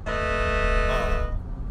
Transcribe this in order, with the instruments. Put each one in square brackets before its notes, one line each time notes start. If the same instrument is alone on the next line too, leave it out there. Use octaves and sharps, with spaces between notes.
[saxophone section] A3 B4 D#5